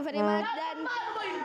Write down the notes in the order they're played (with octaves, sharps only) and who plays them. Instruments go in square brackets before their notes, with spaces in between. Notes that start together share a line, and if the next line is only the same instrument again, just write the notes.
[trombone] G#3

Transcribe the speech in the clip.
very much. Dan